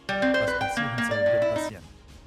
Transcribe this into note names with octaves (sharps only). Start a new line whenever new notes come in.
G3
C4
C5
B4
G5
A#3
A#3
D5
A2
E4
D#4